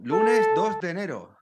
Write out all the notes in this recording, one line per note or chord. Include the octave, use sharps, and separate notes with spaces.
A4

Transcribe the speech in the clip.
Lunes 2 de enero.